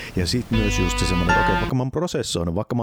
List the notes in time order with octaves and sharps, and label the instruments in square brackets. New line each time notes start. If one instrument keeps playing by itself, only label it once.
[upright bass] E2 F3
[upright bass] G1 [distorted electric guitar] B3
[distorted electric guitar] F3 [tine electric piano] C#5 A5 F6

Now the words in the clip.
Ja sitten myös just se semmoinen, että okei, että vaikka mä oon prosessoinut, vaikka mä